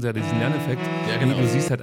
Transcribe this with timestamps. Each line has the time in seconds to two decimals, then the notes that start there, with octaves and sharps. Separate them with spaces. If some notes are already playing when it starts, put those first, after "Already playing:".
0.17 D3 E3
0.76 E3 F#3
1.35 D#3 F3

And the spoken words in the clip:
sie ja diesen Lerneffekt. Ja, genau. Nee, du siehst halt